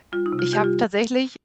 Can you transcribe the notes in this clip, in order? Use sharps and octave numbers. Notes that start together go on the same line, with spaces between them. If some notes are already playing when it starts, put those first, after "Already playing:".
G3 F4
D#4
C3
F4
G3 G4
F4